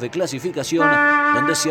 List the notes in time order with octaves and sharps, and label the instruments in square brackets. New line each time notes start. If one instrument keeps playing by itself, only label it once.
[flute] D4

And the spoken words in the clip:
de clasificación, donde se